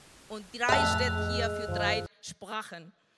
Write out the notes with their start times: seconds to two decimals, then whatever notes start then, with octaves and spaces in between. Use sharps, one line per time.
0.69 F2 A2 E5 A5 E6 F#6 F7
1.15 G#3
1.68 F#2 D#3 F3